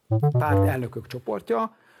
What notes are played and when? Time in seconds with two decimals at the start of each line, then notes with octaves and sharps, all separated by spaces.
0.11 A2
0.23 D3
0.34 B2
0.46 G2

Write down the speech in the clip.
párt elnökök csoportja,